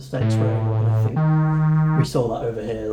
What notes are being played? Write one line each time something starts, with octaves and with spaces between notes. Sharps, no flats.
A2
D#3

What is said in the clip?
States for AMUG, and I think we saw that over here,